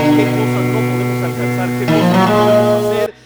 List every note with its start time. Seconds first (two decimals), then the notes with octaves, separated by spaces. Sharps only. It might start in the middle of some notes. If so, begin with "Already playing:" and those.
Already playing: B2 D3
1.38 B2
1.88 A#2 D#3
2.01 F3
2.14 F#3
2.27 G#3